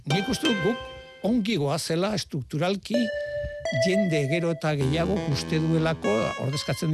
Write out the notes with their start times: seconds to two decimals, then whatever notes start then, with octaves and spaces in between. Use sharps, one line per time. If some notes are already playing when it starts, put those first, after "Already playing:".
0.10 G5
0.45 C5
2.94 D5
3.65 E5
4.81 D#2
5.16 E3
5.31 E2
6.04 C#5
6.53 C6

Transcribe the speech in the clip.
nik uste guk ongi goazela estrukturalki jende gero eta gehiago uste duelako ordezkatzen